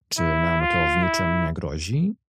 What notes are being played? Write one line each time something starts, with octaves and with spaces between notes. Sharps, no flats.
E4
F4
E4